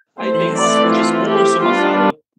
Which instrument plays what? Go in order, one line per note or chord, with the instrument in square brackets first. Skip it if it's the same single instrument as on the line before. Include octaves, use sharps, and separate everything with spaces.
[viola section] E3 A3 C4 C5
D5
F4
G4
G3 B3 D4 F4